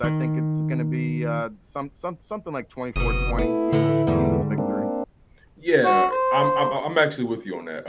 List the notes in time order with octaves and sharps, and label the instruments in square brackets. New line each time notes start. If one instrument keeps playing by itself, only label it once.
[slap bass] D#3
[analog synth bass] F#1 [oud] F2 B2 [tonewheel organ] D#6
[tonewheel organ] A3 [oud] B3 [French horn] E4
[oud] A2 E3 [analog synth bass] D3
[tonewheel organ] E2 A3 B3 [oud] G#2 G3
[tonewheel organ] A#3 C4 D4
[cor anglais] F#4
C5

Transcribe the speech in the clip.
I think it's going to be uh, some some something like 24-20 Eagles Eagles victory. Yeah, I'm, I'm I'm actually with you on that.